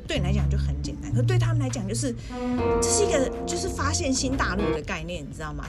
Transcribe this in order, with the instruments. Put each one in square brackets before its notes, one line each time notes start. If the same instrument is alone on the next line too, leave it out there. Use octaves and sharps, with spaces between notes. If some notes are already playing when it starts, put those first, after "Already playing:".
[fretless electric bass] C#2
D4
A#2
[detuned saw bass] B3
[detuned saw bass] F2 [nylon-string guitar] A#3 E4 F4
[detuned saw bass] B1
[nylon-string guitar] D#3 E3